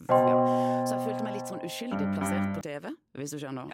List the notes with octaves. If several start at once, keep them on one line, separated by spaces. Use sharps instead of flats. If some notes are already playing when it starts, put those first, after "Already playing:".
B2 C5 D#5 G5 C6
G2
G2